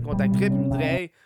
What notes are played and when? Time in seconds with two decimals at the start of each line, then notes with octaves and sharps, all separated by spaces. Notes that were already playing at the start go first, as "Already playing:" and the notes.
Already playing: A#2
0.12 G3
0.32 C3
0.51 C#4
0.70 C3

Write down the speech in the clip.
contacterait et me dirait Hey,